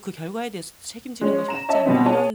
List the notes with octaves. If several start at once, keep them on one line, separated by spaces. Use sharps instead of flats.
G#3 C#4
A#5 E7
C#4 C#5 D#5 E5 A5
B2 G3 B3 C4
G#4 C#5 A5